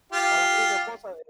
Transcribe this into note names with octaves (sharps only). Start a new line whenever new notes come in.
F4 G4